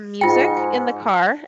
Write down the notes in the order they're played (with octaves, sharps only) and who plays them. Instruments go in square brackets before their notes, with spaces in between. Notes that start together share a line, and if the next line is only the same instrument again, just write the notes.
[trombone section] G#2 [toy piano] F4 G5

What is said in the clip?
music in the car